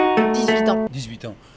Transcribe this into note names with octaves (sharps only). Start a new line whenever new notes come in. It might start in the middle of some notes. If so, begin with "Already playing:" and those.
Already playing: D#4 F#4
A3
A3